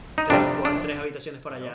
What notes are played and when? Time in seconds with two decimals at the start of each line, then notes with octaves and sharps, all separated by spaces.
0.18 D#4
0.30 F2 C3 G3 D4
0.65 D4